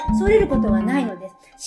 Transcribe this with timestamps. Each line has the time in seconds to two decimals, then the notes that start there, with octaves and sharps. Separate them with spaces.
0.08 A3
0.27 B3
0.39 B3
0.53 A3
0.68 A3
0.80 F#3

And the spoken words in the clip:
それることはないのです。